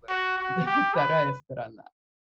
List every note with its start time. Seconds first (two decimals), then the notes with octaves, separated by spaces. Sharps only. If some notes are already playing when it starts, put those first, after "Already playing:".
0.09 F#4
0.38 F#4
0.66 G4
0.95 B4